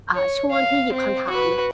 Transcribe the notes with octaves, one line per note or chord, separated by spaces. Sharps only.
C#5
F5
C4
F#4 B4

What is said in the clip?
ช่วงที่หยิบคำถาม